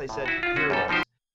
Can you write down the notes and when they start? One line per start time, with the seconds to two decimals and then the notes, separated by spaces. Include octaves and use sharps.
0.09 A2
0.26 E4 F#4
0.43 F4
0.56 G#3 C#4 F#4
0.70 F#2 G3 A4
0.88 B2 F3 D#4 G4 C5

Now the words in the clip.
I said, here it is.